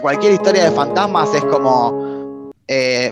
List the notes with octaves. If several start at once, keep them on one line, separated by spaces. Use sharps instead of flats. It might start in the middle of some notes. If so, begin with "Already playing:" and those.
Already playing: D#5
G#3 G#4 B4
G#3
A#2
G#3
G#3 C#5 E5
C#3 C#5 E5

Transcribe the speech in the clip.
cualquier historia de fantasmas es como eh,